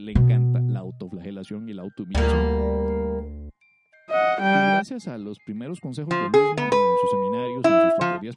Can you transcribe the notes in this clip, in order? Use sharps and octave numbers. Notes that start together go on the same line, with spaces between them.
B2
D2 G3 A#3
D#5 F#5
G3 G5
F3
G#4
B3
B4
E4
F3